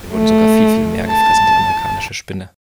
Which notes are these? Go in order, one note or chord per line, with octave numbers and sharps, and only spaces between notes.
A3
A5